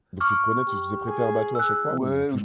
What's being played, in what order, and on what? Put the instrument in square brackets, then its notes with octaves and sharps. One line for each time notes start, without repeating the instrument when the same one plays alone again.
[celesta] C#6 D6 F6
[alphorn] G4
G#4
[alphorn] G#4 [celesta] E6 F#6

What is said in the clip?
Donc tu prenais, tu te faisais prêter un bateau à chaque fois ouais ou je